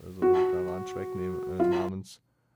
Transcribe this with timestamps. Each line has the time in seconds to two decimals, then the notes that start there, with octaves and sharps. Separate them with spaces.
0.22 F#4
1.60 F4